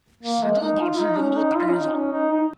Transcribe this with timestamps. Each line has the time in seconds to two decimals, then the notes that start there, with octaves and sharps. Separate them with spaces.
0.23 A#3
0.43 G#3
0.61 D#4
0.81 F4
0.99 D#4
1.19 C#4
1.37 D#4
1.57 F4
1.69 C#4
1.75 D#4
1.95 C#4
2.12 D#4
2.32 D#4